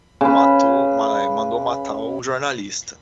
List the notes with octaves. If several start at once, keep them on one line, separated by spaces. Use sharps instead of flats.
C#3 B4